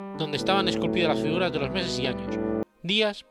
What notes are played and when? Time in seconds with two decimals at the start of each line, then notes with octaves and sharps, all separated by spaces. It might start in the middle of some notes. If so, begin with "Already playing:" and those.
Already playing: G3
0.14 D3
0.38 A2 B3
0.62 D2
0.86 F#3
1.08 C3
1.33 B3
1.56 C2
1.79 B2 B3
2.04 G3
2.27 A2 D4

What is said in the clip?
donde estaban esculpidas las figuras de los meses y años, días,